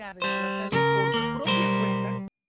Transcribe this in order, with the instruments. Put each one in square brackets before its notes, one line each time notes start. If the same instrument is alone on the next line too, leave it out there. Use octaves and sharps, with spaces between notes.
[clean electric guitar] G3 C5
[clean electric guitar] C#3 [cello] A#4
[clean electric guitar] D#2 A#3
[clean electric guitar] B1 A#4 C5 [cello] G3